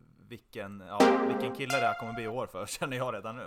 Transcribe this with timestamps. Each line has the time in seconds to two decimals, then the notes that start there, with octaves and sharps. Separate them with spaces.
1.00 G#3 A#3 C4 G4
1.70 F5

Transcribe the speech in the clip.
vilken, ja, vilken kille det här kommer bli i år för, känner jag redan nu.